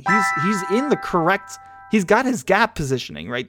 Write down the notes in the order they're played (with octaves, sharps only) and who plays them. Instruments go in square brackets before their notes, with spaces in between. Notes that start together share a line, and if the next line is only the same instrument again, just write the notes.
[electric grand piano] G5 B5 E6 A6 B6